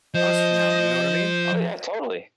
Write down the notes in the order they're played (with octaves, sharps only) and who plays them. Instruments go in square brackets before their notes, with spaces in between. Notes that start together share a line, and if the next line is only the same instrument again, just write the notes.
[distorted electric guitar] F3 [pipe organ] C5 [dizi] D#5